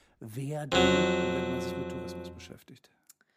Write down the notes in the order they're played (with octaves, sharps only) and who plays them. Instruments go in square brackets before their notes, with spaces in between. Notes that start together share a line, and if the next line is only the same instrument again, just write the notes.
[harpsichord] F2 F#3